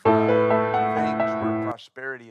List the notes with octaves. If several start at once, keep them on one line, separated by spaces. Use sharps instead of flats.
A2 A4
B4
A3 E5
F#5
A3 F#5
E5
A2